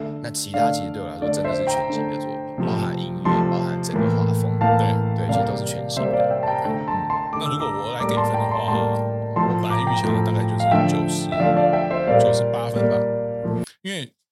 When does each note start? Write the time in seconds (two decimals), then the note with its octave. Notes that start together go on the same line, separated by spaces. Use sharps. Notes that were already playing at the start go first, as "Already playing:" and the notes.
Already playing: D3 A3 E5
0.54 D3 A3 D5 F5
1.22 D3 A3 D5
1.44 C5 E5
1.67 G5 A#5
1.90 D3 A3
2.58 C3 F3 A3
3.25 C3 F3 A3 A5 C6
3.93 A2 E3 A#3
4.61 A2 E3 A#3 F5 A5
5.29 C3 G3 A#3 D5 F5
5.97 C3 G3 A#3 C5 E5
6.13 D5 F5
6.30 E5 G5
6.43 A5
6.48 G5 A#5
6.65 D3 A3 G5 A#5
6.87 A5 C6
7.10 A5 C6
7.32 D3 A3 D6
7.46 E6
7.60 A#5 D6
8.00 A2 G3 A#3 A#5 D6
8.17 A5 C6
8.34 G5 A#5
8.51 A5 C6
8.68 A2 G3 A#3 A5 C6
9.36 A2 F3 A3 A5 C6
9.70 A#5 D6
9.87 G5 A#5
10.04 A2 F3 A3
10.60 F5
10.71 D3 F3 A3 E5 G5
11.32 E5
11.40 D3 F3 A3 D5 F5
11.57 D5 F5
11.73 E5 G5
11.90 C5 E5
12.07 A#2 G3 A#3 D5 F5
12.75 A#2 G3 A#3
13.43 A#2 F3 A3